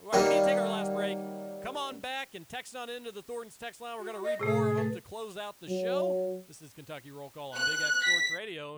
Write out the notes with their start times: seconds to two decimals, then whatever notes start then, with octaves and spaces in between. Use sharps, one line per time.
0.13 D#3 F#3 G3 A#3 D#4
4.00 F#4
4.24 D#5
4.39 A2 C3 A3 G#4
4.78 A3 A4 B4
5.69 F#3
7.56 F#6
8.04 B6